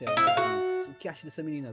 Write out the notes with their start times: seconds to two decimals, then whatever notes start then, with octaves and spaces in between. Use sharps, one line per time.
0.07 D#5
0.17 E4
0.27 F5
0.37 F#4